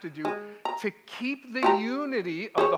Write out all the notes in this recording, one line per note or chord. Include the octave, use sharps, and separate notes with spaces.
G#3
A#5
F4 G4 A#5
G#4 C5 C#5